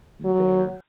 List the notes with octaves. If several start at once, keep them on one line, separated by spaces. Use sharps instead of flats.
F#3